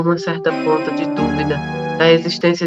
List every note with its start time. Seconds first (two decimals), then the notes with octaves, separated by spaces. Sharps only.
0.16 G4
0.48 D#2 D#3 C4 E4 C#5 D#7
0.88 D4
1.16 D#2 F#3 A#3 G#4 G#5
1.71 B4